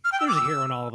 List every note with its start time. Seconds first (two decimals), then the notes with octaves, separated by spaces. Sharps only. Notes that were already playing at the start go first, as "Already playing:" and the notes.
0.05 F6
0.12 G5
0.20 E6
0.28 D6
0.36 E6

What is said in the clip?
there's a hero in all of